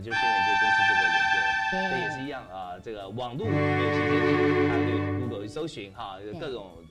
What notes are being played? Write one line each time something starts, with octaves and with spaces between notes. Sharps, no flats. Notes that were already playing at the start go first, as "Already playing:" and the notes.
G5 A5
G2 D3 F#4